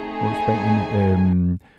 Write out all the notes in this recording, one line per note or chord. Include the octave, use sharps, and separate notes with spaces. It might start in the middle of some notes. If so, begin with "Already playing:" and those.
Already playing: A3 C4 D#4 G#4
G#5